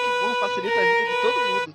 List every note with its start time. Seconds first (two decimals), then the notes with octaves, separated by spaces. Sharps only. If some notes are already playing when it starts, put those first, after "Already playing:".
Already playing: B4
0.63 A#4
1.09 B4